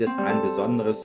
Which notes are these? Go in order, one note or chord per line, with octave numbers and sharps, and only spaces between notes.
C4
G3
A4